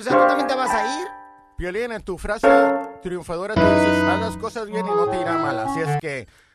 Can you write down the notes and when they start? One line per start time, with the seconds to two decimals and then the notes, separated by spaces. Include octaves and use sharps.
0.10 D4 G4 A#4 C5 F5 C#6
0.38 G5 G#5
0.66 G5 A5 B5
2.43 C#4 A4 A#4 C#5 F5 A5
3.56 F#2 E3 D#4 E4 B4
4.71 F#3
4.88 G#4
5.06 A2
5.27 E4
5.44 A2
5.65 C#4
5.86 D3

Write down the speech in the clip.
O sea, tú también te vas a ir. Piolín, en tu frase triunfadora tú dices, haz las cosas bien y no te irá mal. Así es que,